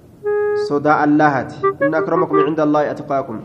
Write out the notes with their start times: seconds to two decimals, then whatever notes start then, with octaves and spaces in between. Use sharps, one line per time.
0.24 G#4
1.64 G4
1.81 C#5
1.98 G4
2.16 F#4
2.33 G4